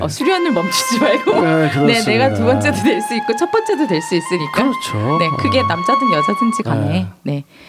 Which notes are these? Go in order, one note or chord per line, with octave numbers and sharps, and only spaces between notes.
C5
F5
F#5
G#5
A5
A#5
C6
C#6
C#6
C#6